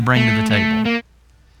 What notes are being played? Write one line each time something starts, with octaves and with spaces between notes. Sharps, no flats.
A3
A3
A#3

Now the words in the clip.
bring to the table.